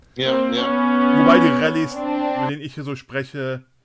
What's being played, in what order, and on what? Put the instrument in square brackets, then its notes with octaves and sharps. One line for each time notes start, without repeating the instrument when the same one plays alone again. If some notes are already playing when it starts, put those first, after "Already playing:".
[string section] A#3 C4
B3 C#4
C4 D4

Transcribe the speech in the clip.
Ja, ja. Wobei die Rallyes, mit denen ich hier so spreche,